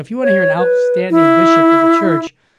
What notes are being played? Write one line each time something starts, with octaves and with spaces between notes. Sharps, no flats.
C#5
B4
E4